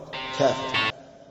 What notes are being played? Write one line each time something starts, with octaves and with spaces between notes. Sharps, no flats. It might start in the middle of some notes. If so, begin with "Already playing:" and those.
C3
A4 C#5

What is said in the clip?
كافر.